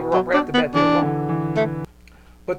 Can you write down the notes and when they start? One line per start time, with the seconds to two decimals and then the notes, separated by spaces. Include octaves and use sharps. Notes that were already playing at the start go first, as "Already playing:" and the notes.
Already playing: B2
0.13 F#3
0.34 D4
0.54 B3
0.74 E3 D4
1.02 D3
1.29 E3
1.56 A3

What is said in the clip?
were right off the bat, they were wrong. But